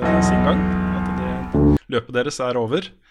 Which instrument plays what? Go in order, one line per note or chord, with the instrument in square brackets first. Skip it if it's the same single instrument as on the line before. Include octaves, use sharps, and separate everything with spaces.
[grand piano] B1 E2 D#5
[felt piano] D2